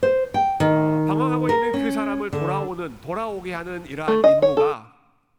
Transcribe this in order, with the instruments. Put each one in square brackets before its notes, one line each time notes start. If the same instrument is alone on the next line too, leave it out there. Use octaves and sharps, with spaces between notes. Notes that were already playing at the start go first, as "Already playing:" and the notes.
[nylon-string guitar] C5
G5
D#3
A#4
C#4
D3
[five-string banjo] A3
D#5
C#5
A4